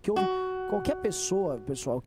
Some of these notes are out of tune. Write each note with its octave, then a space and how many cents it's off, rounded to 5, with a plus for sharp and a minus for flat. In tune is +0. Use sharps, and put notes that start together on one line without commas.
F#4 +15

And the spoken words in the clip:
que houve... Qualquer pessoa, pessoal, que